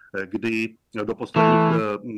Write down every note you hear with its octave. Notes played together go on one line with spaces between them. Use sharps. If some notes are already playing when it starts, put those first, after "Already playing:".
E3 A3